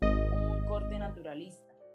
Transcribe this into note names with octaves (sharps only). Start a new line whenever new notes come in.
G#1 D#5